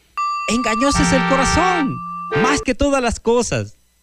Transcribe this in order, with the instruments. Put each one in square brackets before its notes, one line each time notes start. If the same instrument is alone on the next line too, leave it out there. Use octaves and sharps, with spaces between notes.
[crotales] D6
[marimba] F3 [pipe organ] G4 A4 A#4
[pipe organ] F3 D#4 G4 [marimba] A4